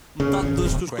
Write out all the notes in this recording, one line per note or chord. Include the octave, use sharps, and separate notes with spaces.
C#3
G#1
D1